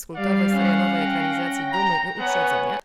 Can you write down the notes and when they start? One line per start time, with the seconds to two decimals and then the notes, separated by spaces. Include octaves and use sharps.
0.16 G3 D5 F5 C7
0.52 C#4 F#5
0.94 G5 A#6
1.73 A#5
2.19 B3 C#5 F#5 G#5